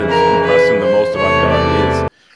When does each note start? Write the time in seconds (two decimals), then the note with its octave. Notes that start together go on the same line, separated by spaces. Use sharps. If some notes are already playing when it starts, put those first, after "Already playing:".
Already playing: F2 C#3 E3
0.09 A#4
0.45 B4
0.80 C5
1.15 E2 C3 E3 A3 C#5
1.50 D5